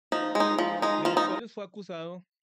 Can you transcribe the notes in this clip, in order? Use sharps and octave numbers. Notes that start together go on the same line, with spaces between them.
F3 D#4
G#3
D#4
F3
G#3 D#4
F3 F4
D#4